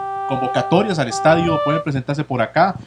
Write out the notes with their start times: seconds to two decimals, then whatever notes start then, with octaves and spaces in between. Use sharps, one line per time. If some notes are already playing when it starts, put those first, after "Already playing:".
Already playing: G4
1.11 G4
1.47 D5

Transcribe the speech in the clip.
Convocatorias al estadio, pueden presentarse por acá.